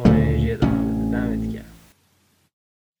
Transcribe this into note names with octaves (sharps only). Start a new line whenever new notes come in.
D2 A#2 C#3 A3
A1 C3 C#4